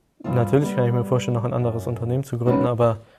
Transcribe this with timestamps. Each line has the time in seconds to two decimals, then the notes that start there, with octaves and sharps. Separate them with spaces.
0.24 G2 F3 C4 F4
0.62 G3 B3
1.60 F#2
2.45 G#2 C#4 F#4 A4 B4